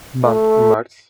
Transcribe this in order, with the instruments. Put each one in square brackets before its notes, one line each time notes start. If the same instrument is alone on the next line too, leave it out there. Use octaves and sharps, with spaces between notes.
[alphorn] A3